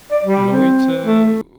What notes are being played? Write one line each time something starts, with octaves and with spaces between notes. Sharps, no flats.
D5
G3
C4
A3